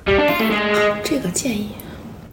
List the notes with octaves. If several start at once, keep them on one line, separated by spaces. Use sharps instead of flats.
G3
D4
F4
A3
G#3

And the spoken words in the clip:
这个建议，